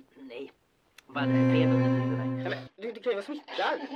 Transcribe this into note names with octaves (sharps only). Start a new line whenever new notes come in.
B2 C4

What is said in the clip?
Nej, bara lite feber och lite huvudvärk. Nej, men, du, du kan ju vara smittad.